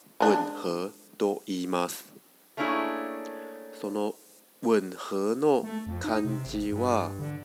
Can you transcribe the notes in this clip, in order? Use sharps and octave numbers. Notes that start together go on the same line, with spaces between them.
G#3 D4
A3 A#3 C#4 D4 E4 G#4
A3
F2
D#4
C3
G#1
G2
D3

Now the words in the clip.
吻合と言いまその吻合の漢字は